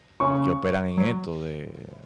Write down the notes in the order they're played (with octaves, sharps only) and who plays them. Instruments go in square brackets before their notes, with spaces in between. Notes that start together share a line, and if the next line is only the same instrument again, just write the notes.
[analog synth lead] C#3 [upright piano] C#6
[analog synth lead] F#3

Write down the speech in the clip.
que operan en esto de,